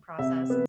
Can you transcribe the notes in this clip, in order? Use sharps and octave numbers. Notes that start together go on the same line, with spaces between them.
C3 E5
B3